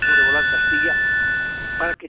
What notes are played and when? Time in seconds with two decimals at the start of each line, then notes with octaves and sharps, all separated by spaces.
0.02 F#6 A6 E7